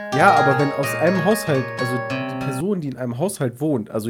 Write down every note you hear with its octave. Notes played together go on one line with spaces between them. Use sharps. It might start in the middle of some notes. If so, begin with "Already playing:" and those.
Already playing: G#3
G4
A#2
A#4
G#4
G#3
C#5
A#2 D#5
C#5
G#3
D#5
A#2
C#5
G3 C#5
C3
G3